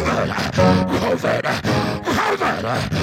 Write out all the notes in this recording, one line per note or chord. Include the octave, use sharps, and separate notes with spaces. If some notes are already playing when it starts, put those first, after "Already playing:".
Already playing: D#2 D#3
F#2 F#3
G#2 G#3